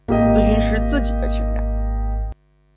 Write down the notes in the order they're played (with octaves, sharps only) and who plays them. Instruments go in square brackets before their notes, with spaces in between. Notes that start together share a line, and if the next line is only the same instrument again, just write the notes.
[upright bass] G#1 [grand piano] A#3 G4 D#5